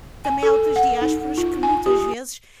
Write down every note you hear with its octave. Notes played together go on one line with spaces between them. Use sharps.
G#5
A4
F#5
D#4
F4
G#5
G4